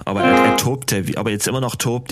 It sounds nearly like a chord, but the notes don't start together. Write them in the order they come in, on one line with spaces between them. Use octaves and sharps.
F4 C4 A#3 G#3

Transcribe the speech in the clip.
Aber er, er tobte, aber jetzt immer noch tobt.